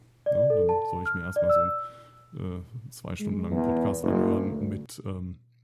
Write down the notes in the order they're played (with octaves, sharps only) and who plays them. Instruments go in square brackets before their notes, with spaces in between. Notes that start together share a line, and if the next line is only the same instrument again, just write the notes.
[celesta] D5
A4
A5
F6
D5
E6
[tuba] G#3
E2
F#1
D2